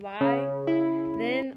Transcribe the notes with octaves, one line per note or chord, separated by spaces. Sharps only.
C#3
E4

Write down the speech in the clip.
why. Then,